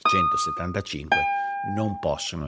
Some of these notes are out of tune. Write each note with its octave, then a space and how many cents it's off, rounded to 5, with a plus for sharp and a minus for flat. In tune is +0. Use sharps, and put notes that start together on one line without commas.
D#6 -15
G5 +40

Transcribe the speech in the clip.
175 non possono